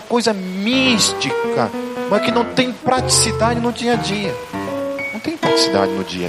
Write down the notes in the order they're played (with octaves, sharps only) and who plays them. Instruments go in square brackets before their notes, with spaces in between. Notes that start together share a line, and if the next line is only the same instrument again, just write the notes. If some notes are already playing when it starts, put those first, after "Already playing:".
[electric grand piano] A1
G2
G4
A#4
A#3
B3
B3
E5
F2
[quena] D#4
[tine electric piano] E2 C3 [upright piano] F#4 C5 [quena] G#5
[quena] A4 [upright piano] B5 C6
[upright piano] E3
D#2
D7
B4
G2
C#4
C#7
[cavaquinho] E4 A#4